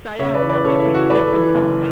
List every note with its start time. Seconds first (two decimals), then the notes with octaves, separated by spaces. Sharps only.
0.19 C#3 C#5 E5
0.34 B4 D5
0.42 E3
0.49 B4 D5
0.64 C#3 A4 C#5
0.80 E4
0.87 E3
0.94 F#4
1.10 A3 B4 D5
1.32 E3
1.55 F#1